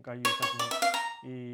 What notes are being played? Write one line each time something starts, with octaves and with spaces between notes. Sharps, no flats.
C#5
C#5
D5
E5
F5
A#5